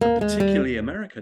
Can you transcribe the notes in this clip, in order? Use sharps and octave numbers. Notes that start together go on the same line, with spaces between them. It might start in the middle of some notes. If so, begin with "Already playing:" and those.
D#2 A#3
G#3
D#2
G3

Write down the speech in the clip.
and particularly America